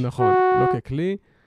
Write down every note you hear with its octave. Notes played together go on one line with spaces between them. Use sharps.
F#4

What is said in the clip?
נכון, לא ככלי.